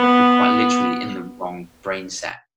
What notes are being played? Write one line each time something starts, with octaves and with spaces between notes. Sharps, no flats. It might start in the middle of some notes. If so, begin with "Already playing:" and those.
Already playing: B3